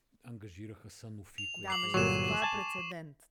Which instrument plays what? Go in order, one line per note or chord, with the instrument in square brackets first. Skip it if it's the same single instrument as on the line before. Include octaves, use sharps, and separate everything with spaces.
[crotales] F7
D6 C7 F#7
[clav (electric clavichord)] G1 A#2 F#3 [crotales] C#6 E7
[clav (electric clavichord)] G#5 A5